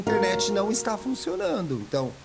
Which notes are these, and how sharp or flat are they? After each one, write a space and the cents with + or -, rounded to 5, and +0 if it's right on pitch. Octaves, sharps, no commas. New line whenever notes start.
F#4 -10 A#4 +0 F5 +15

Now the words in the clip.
internet não está funcionando. Então,